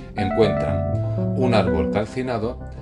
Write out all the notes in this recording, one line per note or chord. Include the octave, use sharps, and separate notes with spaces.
A3 F#5
E5
D3 D5
E5
F#2
A2
F#3
F#3
B3 B4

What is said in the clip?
encuentran un árbol calcinado,